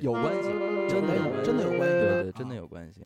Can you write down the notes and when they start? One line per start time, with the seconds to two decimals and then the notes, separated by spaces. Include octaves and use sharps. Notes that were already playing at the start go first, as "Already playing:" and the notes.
0.13 A#3 F4
0.27 G3
0.43 G3
0.50 G#3
0.59 G3
0.67 G#3
0.76 G3
1.01 D#3
1.15 D#3
1.26 A#2
1.30 C3 G#4
1.45 D#3
1.60 F3 G#4
1.70 A#4
1.80 C5